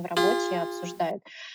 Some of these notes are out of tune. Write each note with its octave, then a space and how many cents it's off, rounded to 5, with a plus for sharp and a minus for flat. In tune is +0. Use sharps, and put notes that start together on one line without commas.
F4 +0 G#4 -45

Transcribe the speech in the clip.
в работе обсуждают.